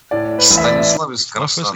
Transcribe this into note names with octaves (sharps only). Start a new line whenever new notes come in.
A2 D5
B4
A1
E5
D5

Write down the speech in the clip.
Станислав из Краснодара.